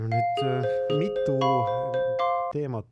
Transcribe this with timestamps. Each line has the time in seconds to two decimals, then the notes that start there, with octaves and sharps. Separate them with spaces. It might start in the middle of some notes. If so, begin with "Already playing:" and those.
0.12 F5
0.37 G#4
0.63 C5
0.90 G#4
1.16 C5
1.41 F5 B5 C#6
1.67 C5
1.94 C5
2.19 F5 C6 D6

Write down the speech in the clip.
on nüüd äh, mitu teemat,